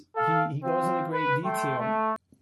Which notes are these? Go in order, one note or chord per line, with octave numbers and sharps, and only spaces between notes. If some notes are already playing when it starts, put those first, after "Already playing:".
A4 F5
C4 F4 C5
B4
A3 G5 C6
A3